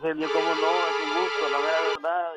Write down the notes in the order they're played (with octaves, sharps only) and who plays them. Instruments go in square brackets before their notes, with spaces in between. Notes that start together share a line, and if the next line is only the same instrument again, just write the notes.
[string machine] G#4 A4 B5 D6 F6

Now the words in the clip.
genio, cómo no, es un gusto, la mera verdad.